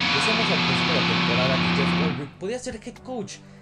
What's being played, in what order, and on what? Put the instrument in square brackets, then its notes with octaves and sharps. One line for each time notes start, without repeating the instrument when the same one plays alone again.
[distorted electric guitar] F2 B2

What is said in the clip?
Decíamos al principio de la temporada que Jeff Ulbrich podía ser head coach.